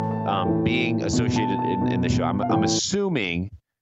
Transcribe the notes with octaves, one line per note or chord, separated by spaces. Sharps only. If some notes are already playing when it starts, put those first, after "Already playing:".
Already playing: A2 E3 A5
A5
G5
A2 E3
B2
A5
A5
B2
F5
A2 E3 G5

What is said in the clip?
um, being associated in, in the show. I'm I'm assuming